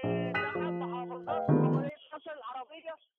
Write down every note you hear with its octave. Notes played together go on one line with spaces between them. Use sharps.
A#1
D#6 F#6 B6 D#7 F7
F3
B4 D#5 F5 G5
D3 D#3 F3 G3 B3